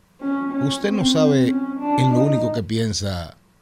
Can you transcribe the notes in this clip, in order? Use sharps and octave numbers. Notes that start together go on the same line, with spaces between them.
C#4
C#4
C4
C#4
D4
D#4